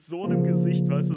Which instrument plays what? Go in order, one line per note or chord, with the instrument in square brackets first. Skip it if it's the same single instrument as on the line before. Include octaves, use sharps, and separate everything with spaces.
[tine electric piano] C#3 F3 A#3